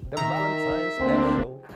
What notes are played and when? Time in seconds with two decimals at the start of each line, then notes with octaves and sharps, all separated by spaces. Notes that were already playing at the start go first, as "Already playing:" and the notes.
0.17 D#3 E5 A#5
1.00 D2 A#3 C4 D4